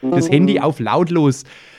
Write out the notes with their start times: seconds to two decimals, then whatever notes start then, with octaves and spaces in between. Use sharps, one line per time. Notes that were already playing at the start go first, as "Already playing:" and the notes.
0.03 C3
0.12 F3
0.21 E3
0.29 F#3
0.38 C#3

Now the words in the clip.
Das Handy auf lautlos